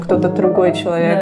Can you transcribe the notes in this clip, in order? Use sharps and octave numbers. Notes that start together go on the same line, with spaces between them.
G#2 D#3 F#3 C#5
D5
D#5
E5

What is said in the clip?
кто-то другой человек,